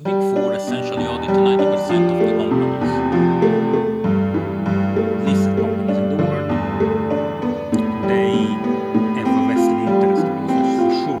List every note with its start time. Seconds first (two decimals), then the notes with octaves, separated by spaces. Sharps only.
0.05 G3
0.36 D4
0.67 B2
0.97 E2
1.28 G3
1.59 D4
1.89 F3
2.20 A3
2.51 C3
2.81 E2
3.12 F3
3.42 A3
3.73 A3
4.04 G2
4.34 E3
4.66 G2
4.96 A3
5.27 G2
5.57 A3
5.88 D4
6.19 D3
6.49 E2
6.80 A3
7.11 D4
7.42 B3
7.72 A2
8.03 G3
8.33 A2
8.64 B3
8.94 A2
9.25 C4
9.56 F4
9.87 G3
10.17 E3
10.49 C4
10.78 F4